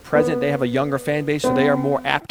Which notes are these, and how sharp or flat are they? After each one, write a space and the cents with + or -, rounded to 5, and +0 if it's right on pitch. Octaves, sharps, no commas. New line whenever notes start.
B3 -15
B3 +45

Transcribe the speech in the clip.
present. They have a younger fan base, so they are more apt